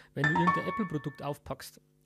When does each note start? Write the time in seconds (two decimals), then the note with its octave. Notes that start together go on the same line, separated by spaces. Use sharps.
0.24 A6
0.35 A#5
0.47 C#6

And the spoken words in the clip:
Wenn du irgendein Apple-Produkt aufpackst,